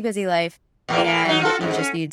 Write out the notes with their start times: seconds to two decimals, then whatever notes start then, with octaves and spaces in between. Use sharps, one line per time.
0.89 E2 A2 A#3
1.04 A2 A#3
1.25 F#3 D#4
1.42 F4 F#4 A4
1.61 F2 G#2
1.78 C#4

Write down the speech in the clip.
busy life and you just need